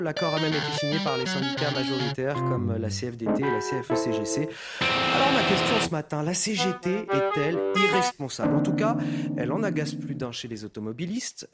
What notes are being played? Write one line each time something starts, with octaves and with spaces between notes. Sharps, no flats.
D5
D#4
D#2
D3
D5
G3
A#4
F#3
C#4
C3
C#4
C#3
C3 F4 C6
G2
G#3 A3 C4 D4 D#4
F#4 G#4 B5 G6
E4 A4 C5
E2 C4
B3
F3
G3
G#4
G2
G#4
B3
D3 E3 A#3 C4 D4 D#4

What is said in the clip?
L'accord a même été signé par les syndicats majoritaires comme la CFDT et la CFECGC. Alors ma question ce matin, la CGT est-elle irresponsable? En tout cas, elle en agace plus d'un chez les automobilistes.